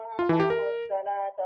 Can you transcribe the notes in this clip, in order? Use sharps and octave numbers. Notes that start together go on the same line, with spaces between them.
F4
E3
G4
A#4